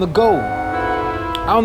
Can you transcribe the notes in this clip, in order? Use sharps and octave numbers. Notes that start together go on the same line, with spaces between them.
F2 G#2 F#5
E4 F4 B4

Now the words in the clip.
to go. I don't